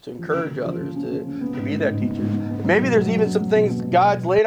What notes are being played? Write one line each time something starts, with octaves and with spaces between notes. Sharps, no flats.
F3
C#3
C#3
F3
C#3
C#4
C#3
C#3
B3
G#2
G#2
G#2
B3
G#2
B3
B3
F#3
B2
F#3
B2
C#4
F#3
B2
B2